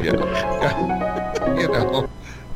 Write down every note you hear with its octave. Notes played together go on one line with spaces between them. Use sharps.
F#3 A3 C#4 E4 C#5
C5
E5
G#5
A5
F#3 C4 E4 G#5
F#5
D#5
D#5
C3 E3 C4 E4 C#5
C5
G#4
F#4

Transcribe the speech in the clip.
yeah, yeah, you know,